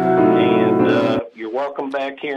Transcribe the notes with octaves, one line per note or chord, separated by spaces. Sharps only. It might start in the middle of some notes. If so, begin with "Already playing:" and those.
Already playing: C3 F#3 E4 F#4
A2 D#4 F4
A2
B2 C4 D4